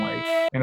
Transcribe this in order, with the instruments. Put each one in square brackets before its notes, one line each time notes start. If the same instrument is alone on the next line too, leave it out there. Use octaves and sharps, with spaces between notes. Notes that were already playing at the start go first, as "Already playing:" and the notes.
Already playing: [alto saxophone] E4
[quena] E5